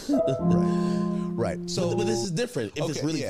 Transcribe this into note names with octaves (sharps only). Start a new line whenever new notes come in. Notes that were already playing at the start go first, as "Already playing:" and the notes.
B4 D#5 E5
F3 G#3
A#2